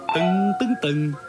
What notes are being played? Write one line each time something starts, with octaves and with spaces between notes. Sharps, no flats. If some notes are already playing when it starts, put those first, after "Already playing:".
A5
E5
F#5